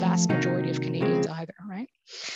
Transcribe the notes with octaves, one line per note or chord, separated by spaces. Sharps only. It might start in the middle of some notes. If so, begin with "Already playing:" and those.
Already playing: F3 A3 C4 F4 A4
C3 D#3 F#3 A#3 D#4
C#3 F3 G#3 C4